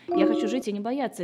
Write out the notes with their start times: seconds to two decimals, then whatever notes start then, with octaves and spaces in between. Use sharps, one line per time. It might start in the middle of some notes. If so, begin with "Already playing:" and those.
0.08 F4
0.11 F5
0.14 D#4
0.18 F#4
0.21 C#5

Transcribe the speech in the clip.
Я хочу жить и не бояться.